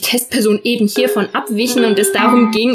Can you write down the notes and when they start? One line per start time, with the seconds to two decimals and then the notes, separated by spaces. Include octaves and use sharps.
0.96 G#4
1.78 G4
2.18 A3 B3 D#6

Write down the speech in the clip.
Testpersonen eben hiervon abwichen mhm. und es darum ging,